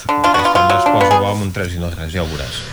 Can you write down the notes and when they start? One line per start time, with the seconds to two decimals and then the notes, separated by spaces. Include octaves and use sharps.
0.09 D3
0.24 D4 F4
0.34 B3 F#4
0.45 F4
0.55 F#3 F4
0.70 F#3
0.86 D4
1.01 B3
1.11 G#4